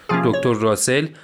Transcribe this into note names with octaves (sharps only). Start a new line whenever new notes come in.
C3 F3 A#3 C#4 F4 G#4
C#5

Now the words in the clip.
دکتر راسل